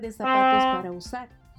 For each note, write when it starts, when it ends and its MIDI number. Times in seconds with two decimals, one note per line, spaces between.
0.24 0.74 60